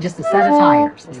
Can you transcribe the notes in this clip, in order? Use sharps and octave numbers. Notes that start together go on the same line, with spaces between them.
E5
G4
F5
D4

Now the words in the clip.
just a set of tires. Let's